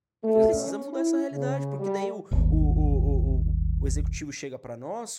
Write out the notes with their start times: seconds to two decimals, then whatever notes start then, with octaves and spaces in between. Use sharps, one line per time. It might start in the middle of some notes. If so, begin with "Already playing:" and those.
0.23 A3
0.54 C#4
0.91 E4
1.31 C#3
1.79 G3
2.31 D#1 G#1